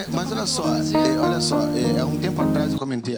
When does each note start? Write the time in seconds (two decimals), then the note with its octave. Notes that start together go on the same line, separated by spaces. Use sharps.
0.06 F2 D#3 A#3
0.64 F2 D#3 A#3 D#4
0.95 D#4
1.23 F2 D#3 A#3 F4
1.53 D4
1.82 F2 D#3 A#3
2.41 F2 D#3 G#3 C4 D#4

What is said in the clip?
Então, Mas é olha só, é, olha só, é, há um tempo atrás eu comentei